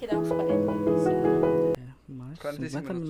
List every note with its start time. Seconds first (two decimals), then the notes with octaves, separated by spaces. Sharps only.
0.11 E3 G#4
0.31 B4
0.49 G#2 C#5
0.68 B4
0.87 E3 G#4
1.06 F#4
1.24 E3 G#4
1.43 B4